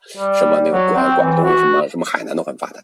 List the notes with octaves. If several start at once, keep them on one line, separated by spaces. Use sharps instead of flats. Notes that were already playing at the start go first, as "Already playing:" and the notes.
G3
F#3
C4
E3
F#4